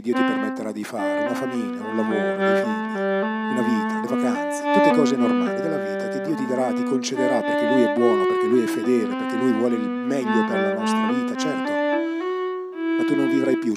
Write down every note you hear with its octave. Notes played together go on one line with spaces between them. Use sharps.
C4
D4
C4
B3
A3
G3
G3
A3
G3
A3
B3
D4
D4
B3
B3
G3
A3
B3
D4
D4
F#4
E4
B3
C4
B3
A3
G3
A3
B3
C4
D4
E4
F#4
E4